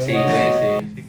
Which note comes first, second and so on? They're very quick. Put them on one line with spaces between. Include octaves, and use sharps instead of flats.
C#5 F#4 D#5